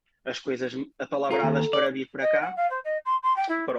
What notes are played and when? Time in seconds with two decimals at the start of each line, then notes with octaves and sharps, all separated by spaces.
1.31 D2 F4 A4 A#5
1.43 D#2
1.73 D5
2.21 D#5
2.41 F#5
2.56 F5
2.70 C5
2.84 D#5
3.05 C6
3.23 C6
3.36 G5
3.48 E4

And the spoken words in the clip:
as coisas apalabradas para vir para cá, para